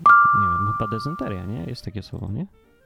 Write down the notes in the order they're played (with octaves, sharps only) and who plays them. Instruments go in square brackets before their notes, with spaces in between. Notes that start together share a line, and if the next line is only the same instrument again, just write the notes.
[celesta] D6 F6